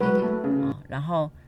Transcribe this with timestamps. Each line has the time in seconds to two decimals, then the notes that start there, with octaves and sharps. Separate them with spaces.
0.01 F#3 B4
0.22 A3
0.44 C#3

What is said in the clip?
嗯好，然后